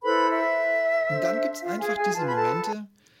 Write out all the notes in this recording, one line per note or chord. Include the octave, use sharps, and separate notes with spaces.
E4 A4 B4 C5 B5
E5
D4 A4 C5
F4 F5
G#4 G#5
F5
G#4 G#5
F4 B4 A5
B5
A4 A5